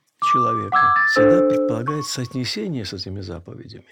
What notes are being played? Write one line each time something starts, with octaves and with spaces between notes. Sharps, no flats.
D6
F#5 D6 E6 G#6
A6
D4 A4 C5 E6
C#6